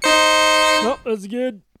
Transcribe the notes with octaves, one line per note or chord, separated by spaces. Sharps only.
D#4 C5 C#7